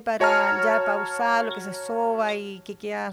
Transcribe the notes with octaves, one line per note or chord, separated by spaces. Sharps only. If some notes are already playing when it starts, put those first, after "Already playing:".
F#4 C#5 A5 A#5 F6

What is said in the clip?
para ya para usarlo, que se soba y que queda